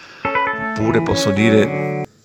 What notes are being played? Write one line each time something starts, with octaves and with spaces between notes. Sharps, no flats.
C#4 A4
B4
A4
A3
E3
C#4
F#3
D3